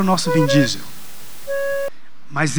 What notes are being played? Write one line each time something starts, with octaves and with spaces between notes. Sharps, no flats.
B4
C#5
C#5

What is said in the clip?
o nosso Vin Diesel. Mas